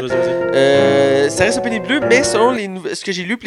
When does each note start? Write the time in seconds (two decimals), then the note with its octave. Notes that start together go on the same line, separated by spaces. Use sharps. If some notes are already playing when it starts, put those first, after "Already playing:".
0.10 C3 F3 A#4
0.41 A#4
0.74 A2 E3 G3 C5
1.37 B2 F#3
1.70 C5
2.01 A#2 G3 A#4
2.23 F#4
2.34 F4